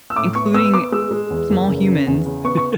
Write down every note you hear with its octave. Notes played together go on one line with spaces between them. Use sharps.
E6
A2 D6
B3 C#6
B3 E6
B3 D6
G#3 E6
G#3
E2
F#1
C#3
C#4
E2
C#3
B3 C#6
C#6